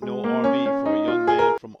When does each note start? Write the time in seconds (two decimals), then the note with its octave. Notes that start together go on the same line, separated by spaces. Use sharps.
0.02 G#3
0.24 A#3
0.44 C#4
0.66 C#4
0.86 D#4
1.08 F4
1.27 G#4
1.39 A#4